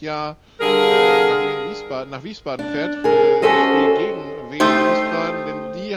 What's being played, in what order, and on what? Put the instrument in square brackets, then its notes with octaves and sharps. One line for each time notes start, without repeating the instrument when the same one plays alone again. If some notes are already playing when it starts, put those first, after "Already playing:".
[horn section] D3 G3 G#4 A#4 F5
[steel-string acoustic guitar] D4
G#4 A#4
C#4 F#4 G4 A4 C5 D#5
[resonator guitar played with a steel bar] A3 D#4 G4 C5